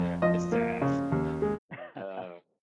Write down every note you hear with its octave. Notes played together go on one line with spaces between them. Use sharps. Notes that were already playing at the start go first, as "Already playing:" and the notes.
Already playing: F2
F3 D#5
A#3
C#3
D#2
G#3